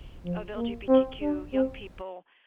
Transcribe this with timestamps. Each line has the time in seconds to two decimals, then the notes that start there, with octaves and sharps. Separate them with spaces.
0.25 F3
0.56 A#3
0.88 C4
1.22 D4
1.53 C4